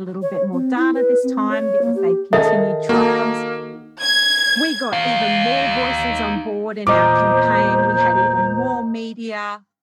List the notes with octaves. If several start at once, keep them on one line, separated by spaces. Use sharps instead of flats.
C#5
C4
E4
B4
C4
C#5
A#3
G4
D#3 G#4 A4 E5
A#3 F#4 A4 D#5
G#6
D#4 F5
E2 A#2 C5 D#5 A#5 D6